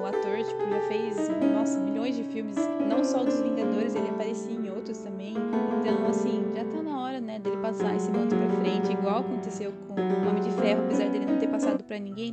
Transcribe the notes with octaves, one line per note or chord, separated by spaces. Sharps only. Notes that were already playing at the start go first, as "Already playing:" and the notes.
Already playing: A4 B4
G4 A4
A4
G#4
G4 A4
D#4
E4
C#4 D#4
D4 E4
C#4
C4 D4
C4 D4
G#3 A#3
G3 A3
G#3 A#3
A3 B3
G#3 A#3
G3 A3
G3
G3
F#3 G#3
G#3 A#3
F#3 G#3
G3
F#3
G3
F#3
G3
F#3 G#3
A#3 C4
B3 C#4
C#4 D#4
C4 D4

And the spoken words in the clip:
O ator, tipo, já fez, nossa, milhões de filmes. Não só o dos Vingadores, ele aparecia em outros também. Então, assim, já tá na hora, né, dele passar esse manto pra frente. Igual aconteceu com o Homem de Ferro, apesar dele não ter passado pra ninguém.